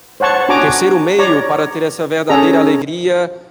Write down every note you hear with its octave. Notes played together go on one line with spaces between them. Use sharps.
C5 C#5 F#5 A5 C#6
D4 F#4 G#5 A#5 D6
C#5 D5 A#5
C#4 G#4 A4 A#5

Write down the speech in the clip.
O terceiro meio para ter essa verdadeira alegria